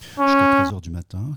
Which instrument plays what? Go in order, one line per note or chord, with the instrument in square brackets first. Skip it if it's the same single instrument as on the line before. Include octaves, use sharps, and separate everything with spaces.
[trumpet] C#4